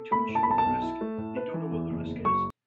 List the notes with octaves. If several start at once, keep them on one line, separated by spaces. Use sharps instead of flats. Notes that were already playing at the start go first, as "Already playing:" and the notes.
Already playing: A4
A3 B5
A2
A5
B5
B1 A5
A5
B1
E4
A3
A2
B4
E3
E2
F#1
F#1
F#3 C#6